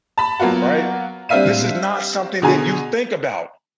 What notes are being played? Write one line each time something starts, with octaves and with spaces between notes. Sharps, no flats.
A5 B5
F#3 A#3 B3 F4 F#4
G3 C4 D4 E5 F5 D#7
B2 D3 G#4 G#5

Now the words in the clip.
Right? Mm-hmm. This is not something that you think about,